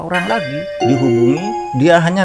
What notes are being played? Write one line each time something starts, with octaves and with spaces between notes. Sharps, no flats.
G6 G#6 A#6 C7 D#7 F#7
D5
F4 F#5
G#5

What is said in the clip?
orang lagi dihubungi, dia hanya